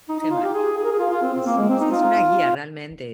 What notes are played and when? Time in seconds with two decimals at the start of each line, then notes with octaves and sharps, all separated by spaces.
0.09 D#4
0.20 D#4
0.30 F4
0.43 G4
0.54 G#4
0.77 G#4
0.84 A#4
0.92 G#4
0.99 F4
1.11 F4
1.22 C4
1.34 C4
1.46 A#3
1.57 G#3
1.69 C4
1.80 D#4
1.91 F4